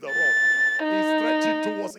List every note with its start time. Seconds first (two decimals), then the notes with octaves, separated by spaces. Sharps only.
0.10 A6
0.84 D#4